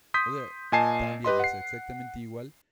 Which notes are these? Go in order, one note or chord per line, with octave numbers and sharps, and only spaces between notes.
C6 D#6 G6 B6
A#2 D#5 G#5 A5 C7
G4 B4 D#5 C6
F#5 C7